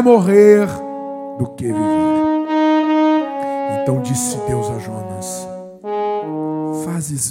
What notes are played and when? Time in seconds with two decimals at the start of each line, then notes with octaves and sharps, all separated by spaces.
0.20 C#4
1.71 D#4
2.45 D#4
2.83 D#4
3.21 C#4
3.96 B3
4.33 G#3
4.71 F#3
5.84 G#3
6.22 D#3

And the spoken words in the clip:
morrer do que viver. Então disse Deus a Jonas: Fazes